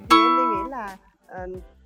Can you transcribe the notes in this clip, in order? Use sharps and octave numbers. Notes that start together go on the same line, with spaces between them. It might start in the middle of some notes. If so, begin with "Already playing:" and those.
E4 C#6